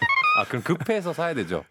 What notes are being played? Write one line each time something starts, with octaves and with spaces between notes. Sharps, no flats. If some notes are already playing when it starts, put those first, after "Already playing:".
A#5
C#6
C6
D#6